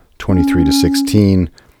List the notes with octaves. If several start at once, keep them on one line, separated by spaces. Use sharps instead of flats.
C#4